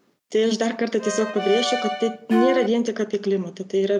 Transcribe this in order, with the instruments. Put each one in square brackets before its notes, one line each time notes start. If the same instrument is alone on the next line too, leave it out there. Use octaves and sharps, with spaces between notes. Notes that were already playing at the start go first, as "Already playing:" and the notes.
[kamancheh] C5 D#5
D5 F#5
[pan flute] F4 [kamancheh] F#5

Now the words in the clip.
Tai aš dar kartą tiesiog pabrėšiu, kad tai nėra vien tik apie klimatą, tai yra